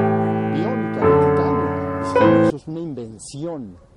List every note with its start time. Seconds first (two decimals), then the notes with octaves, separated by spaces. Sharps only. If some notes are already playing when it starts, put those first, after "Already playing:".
Already playing: A2 E3 G4
1.02 F#2 D3 A4
2.16 B4
2.20 A2 E3 C5